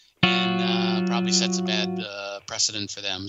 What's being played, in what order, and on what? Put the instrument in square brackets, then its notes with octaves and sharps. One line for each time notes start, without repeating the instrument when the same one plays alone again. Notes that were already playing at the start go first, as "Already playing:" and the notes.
[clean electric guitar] F#3 F4 F#4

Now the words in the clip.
and uh, probably sets a bad uh, precedent for them.